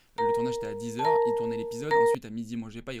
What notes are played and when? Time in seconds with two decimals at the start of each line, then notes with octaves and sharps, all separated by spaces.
0.18 A#4 A#5
0.99 A5
1.05 A#4 A#5
1.91 A#4 A#5